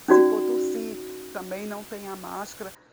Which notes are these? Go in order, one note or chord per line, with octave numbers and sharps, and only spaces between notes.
C#4 D#4 F#4 D5